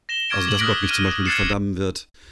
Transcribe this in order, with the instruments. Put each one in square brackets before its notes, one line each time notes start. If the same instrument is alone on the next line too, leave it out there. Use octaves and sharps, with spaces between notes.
[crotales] A#6 E7 G7
C#6 D6 F6 G#6 A6 D7
D6 A#6 F#7
D#6 F6 F#6 A#6 B6 D7
F6 D#7
F#6 G#6 A6 C7 C#7 E7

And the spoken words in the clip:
Also, dass mhm. Gott mich zum Beispiel nicht verdammen wird